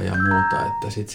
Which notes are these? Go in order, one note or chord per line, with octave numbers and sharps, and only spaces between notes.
G6
E6
G#6
A#5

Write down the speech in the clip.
ja muuta, että sitten